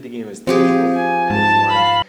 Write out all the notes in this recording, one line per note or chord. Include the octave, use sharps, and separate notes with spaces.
F3 C4 G4 G#4
G#5
G#2 A5
F5 B5